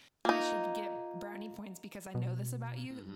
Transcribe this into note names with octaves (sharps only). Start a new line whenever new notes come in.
A#3 D#4 F4
B2